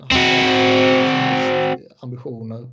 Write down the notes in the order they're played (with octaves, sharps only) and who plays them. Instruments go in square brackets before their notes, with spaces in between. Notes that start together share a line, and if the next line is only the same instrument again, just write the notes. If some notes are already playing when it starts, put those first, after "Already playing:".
[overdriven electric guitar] C4 F#4